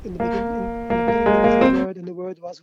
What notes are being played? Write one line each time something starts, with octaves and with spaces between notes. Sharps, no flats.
A#3
A#3
A#3
G#3
A#3
C4